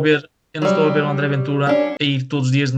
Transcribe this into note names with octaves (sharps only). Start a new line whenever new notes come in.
F#3 G3
C#4 D4